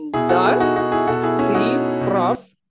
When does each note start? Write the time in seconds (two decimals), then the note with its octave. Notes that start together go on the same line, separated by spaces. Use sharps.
0.13 B2 E4 G#4
0.29 F#4 A4
0.45 E4 G#4
0.60 D#4 F#4
0.76 D#4 F#4
0.92 E4 G#4
1.07 B2 F#4 A4
1.23 E4 G#4
1.39 C#4 E4
1.54 D#4 F#4
2.01 B2